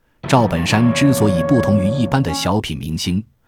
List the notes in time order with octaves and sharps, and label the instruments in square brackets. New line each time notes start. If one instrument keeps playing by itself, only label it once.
[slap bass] F#1 F3
G2
[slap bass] E2 A#2 D3 [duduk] C#5
[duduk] C#4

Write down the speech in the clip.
赵本山之所以不同于一般的小品明星。